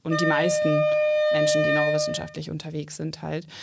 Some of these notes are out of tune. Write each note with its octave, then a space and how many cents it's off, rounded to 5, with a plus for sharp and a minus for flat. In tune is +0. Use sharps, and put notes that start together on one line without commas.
D#5 -45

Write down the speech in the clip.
Und die meisten Menschen, die neurowissenschaftlich unterwegs sind, halt,